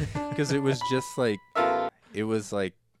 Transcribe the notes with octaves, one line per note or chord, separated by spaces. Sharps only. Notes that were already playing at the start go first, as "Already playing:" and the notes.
D4
B5
A1 B3 F4 A4 A#4 E5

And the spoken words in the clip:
because it was just like it was like